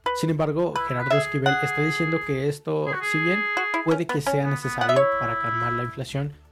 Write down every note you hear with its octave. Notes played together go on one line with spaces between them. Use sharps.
B4
E4 B4
B4
G#4 E5
G#4 F#5
G#4
F#4
G#4
F#4
E4
C#4
B3
C#4
B3
B3
B3 F#5
E5
E4 C#5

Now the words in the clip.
Sin embargo, Gerardo Esquivel está diciendo que esto, si bien puede que sea necesario para calmar la inflación,